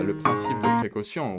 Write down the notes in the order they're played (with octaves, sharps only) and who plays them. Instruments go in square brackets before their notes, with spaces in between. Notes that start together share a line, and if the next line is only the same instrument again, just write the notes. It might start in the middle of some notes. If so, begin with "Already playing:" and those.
Already playing: [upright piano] D#3
G#2 G#3 C#6
A#5
A#2 A#3 A#5